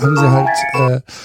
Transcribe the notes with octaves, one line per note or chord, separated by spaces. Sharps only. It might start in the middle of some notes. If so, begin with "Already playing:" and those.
A4 A#4 D#6 F6
E4 F5 A5 A#5 C#6 E7
F5 G5 G#5 A#5
E5 F5 G#5 G#6 A6 B6
C#7 D7
A4 B4 F#5 B5 C#6 E7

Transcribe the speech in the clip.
haben sie halt äh,